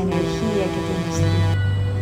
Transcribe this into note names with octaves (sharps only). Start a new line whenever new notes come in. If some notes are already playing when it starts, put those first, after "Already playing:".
E3